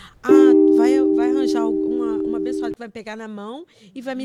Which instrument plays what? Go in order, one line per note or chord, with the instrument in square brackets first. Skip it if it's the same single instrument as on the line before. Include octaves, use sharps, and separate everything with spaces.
[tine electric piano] D#4 G4